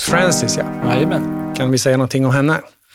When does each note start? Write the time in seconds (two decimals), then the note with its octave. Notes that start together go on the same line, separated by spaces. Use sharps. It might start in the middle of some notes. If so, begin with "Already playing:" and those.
0.07 D#3 G3 B3 D#4
0.82 D#3 G3 B3 D#4